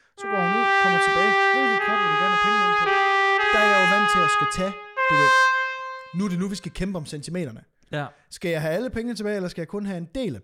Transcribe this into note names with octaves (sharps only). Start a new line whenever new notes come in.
G4
G#4
G4
G#4
C5